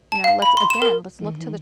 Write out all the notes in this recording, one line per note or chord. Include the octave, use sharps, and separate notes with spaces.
A5
F5
B5
C6
E7
A#4